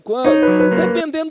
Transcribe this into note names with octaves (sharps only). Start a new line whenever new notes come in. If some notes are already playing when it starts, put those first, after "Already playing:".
D#4 C#5
B4
F#3
B4
A#3
B4